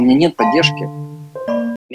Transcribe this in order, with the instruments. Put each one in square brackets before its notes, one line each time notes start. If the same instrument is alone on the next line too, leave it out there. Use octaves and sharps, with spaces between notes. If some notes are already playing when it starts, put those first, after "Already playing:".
[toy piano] F5 A5 C6
[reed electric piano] D3
C5
[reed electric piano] A#3 [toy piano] D5 B5 C#6